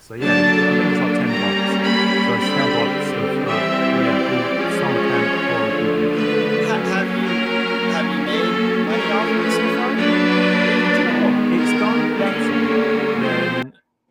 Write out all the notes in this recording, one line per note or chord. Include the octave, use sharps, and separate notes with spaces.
D3 F#3 A#3 D4 A5
G3 A#3 C#4 A#5
B5
D3 G3 C4 B5
E3 G3 C4 E5
D5
F3 G#3 C#4
C#5
D3 F3 A3
B4
F#3 A#3 C#4
A#4
F#3 A#3 C#4
A4
F3 A3 C#4 A#4
B4
F#3 A#3 D4 B4
D#3 G#3 B3
A#4
D3 G3 A#3 C#4
F3 G#3 C4 C5